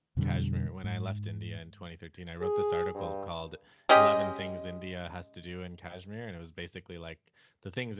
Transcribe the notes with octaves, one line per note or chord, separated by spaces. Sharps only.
F2 B2 D3 G3
G#2
G#4
G2
G#3 C#4 G4 D#5